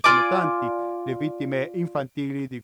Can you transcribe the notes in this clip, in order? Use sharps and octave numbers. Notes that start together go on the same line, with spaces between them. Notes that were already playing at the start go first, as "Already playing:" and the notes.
F4 D5 G#5 D6